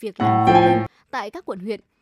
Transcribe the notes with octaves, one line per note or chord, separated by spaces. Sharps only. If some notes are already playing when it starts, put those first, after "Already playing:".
A2 F#5
F3 G5
G#5
G5